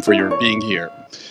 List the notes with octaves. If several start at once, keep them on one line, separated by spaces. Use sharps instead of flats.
E4
D4
C#5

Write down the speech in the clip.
for your being here.